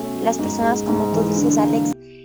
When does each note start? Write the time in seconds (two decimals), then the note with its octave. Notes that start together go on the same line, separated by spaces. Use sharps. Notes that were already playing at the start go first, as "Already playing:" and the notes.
Already playing: B2 A3 C#4
0.15 F#3
0.39 G#2
0.63 G#3
0.87 G#2
1.12 E3
1.35 D3
1.59 A#3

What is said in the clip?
las personas, como tú dices, Alex,